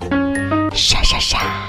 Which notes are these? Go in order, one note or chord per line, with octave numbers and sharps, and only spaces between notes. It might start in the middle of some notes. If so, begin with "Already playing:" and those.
C#4
D#4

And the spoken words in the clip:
沙沙沙，